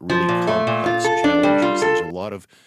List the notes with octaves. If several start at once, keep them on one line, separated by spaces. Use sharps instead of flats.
F3
A#2
A3
A#2
F4
A4
D4
G3
F4
A4